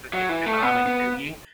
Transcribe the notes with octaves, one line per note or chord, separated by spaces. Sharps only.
F#3
E3
A3
B3
B3